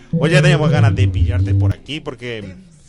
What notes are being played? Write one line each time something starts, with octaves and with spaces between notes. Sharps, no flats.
E3
E3
D3
D3
C#3
E3
A2
G2
G2
F#2
E2
F#2
G2